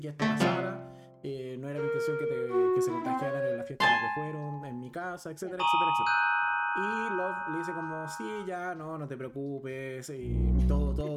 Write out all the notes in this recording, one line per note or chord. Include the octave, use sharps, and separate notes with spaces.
D3 A3
C3 F3 G3
A#4
F#4
E4
C4
C#5
G#5 A5 C6
G#5 A#5 C#6 D#6 D#7 F#7
E6 F#6 G6 D#7
B1